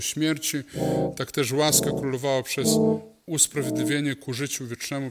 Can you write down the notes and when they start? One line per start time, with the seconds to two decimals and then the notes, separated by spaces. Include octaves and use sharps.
0.73 D2 C3 D#3 F#3 C4
1.66 D2 C3 D#3 F#3 A3
2.60 G2 D#3 A3
3.54 F#3 A3 D#4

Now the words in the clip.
śmierci, tak też łaska królowała przez usprawiedliwienie ku życiu wiecznemu